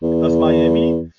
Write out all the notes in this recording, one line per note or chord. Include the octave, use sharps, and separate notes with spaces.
E2